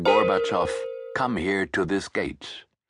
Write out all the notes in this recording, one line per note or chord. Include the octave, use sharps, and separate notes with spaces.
A#4 C5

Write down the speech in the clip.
Gorbatschow, come here to this gate.